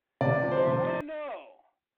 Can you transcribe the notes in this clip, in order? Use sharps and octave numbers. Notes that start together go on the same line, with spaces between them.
C3 D5
F3
C5
C3